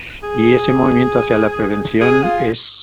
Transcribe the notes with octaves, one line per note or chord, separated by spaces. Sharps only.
G#4
G#4
F4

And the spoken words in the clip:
Y ese movimiento hacia la prevención es,